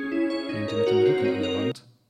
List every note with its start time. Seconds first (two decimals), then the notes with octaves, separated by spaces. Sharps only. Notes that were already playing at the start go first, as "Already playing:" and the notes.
Already playing: C#4 G#4 C#5
0.12 E4
0.30 C#5
0.49 D#4
0.68 A#4
0.86 F#4
1.05 C4
1.25 D#4
1.43 A#4